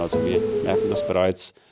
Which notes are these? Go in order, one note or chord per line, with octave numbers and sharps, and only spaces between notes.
A2 G#3 B3 B4
A4
G#4
A4
D5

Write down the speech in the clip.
Also wir merken das bereits,